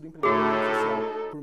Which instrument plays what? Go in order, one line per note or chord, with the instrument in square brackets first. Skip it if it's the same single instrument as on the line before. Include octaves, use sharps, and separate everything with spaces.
[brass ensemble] A2 [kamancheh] D#4 A4 [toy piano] F#4 G#4